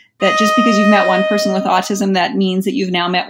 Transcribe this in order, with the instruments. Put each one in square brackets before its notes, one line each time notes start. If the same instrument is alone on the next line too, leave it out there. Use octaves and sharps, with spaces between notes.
[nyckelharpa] D#5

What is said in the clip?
that just because you've met one person with autism, that means that you've now met